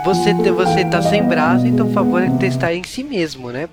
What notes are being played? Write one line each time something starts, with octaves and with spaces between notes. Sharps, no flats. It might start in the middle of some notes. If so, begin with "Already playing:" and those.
Already playing: F#5 G#5
F3
A3
E3 F5 G5
G3
D#5 F5
B3
B2
G#3
B3
C3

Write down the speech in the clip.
Você, você tá sem braço, então favor testar em si mesmo, né?